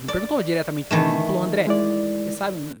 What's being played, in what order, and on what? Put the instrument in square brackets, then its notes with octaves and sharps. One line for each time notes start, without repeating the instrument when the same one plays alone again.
[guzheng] D5
D#3 E3 A3
[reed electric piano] G#3 E4 D5